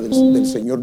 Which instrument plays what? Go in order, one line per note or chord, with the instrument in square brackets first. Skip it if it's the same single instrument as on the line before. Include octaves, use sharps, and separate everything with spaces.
[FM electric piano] C4